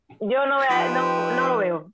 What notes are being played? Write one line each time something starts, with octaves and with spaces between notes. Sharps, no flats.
F3 D#4 G4 B4 G5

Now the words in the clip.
Yo no, no, no lo veo.